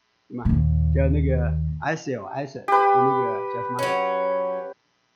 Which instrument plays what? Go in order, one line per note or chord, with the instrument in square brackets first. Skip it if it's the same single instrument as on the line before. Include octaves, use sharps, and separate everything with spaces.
[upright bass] D#2 A#2
[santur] G4 B4
[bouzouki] F#3 C#4